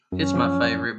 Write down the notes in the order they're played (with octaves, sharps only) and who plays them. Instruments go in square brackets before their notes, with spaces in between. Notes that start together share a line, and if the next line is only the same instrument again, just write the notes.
[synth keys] F#2 [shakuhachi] C#4
[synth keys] F3